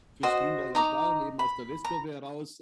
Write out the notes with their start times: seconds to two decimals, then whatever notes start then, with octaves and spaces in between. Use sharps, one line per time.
0.23 F#4 C5 D#5
0.75 D#4 A#5 D6
1.39 B5
1.85 A#5